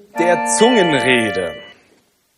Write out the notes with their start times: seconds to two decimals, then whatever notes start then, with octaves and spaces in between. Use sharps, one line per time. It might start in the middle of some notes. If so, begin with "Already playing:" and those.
0.16 A#3 D5 A5
0.59 F5 B6 F#7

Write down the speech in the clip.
der Zungenrede.